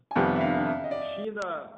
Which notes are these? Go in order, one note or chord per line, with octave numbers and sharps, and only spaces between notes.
G#5
F2 C3 D#3 G3 B3 G5
E5
F5
E5
D#5
D5